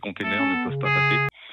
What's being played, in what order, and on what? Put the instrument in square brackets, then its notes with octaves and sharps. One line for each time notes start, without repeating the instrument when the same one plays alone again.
[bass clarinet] A3 [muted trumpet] A4
[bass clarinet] C#4
B3
C#3
[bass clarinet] C#3 [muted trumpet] G#4